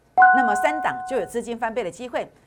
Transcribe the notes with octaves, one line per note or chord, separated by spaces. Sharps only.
F#5 C6 F#6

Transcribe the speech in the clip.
那么三档就有资金翻倍的机会。